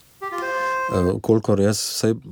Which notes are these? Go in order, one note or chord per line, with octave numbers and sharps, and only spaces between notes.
G4
F4
C5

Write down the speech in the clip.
Eh, kolikor jaz vse